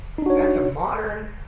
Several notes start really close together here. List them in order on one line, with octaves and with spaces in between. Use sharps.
D#4 D4 F#4 C#5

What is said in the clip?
That's a modern